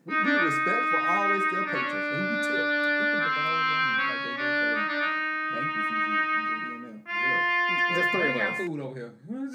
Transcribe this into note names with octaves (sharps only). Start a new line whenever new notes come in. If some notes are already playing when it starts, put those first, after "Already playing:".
D#4
D4
D#4
D4
C#4
D4
C4
C#4
D4
D#4
D4
D#4
F4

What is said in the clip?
We be respectful. Always still patrons. And who we tip. We can book a whole room like they do for the banquets and shit. Just be in there. Yeah. Mm-hmm. Just three Bring of out food over here.